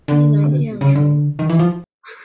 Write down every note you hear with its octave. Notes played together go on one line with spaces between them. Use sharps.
D3
C#3
D3
D#3
E3
F3